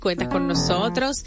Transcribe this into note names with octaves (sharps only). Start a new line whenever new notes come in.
B2
C#4
E1
F3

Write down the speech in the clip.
Cuentas con nosotros.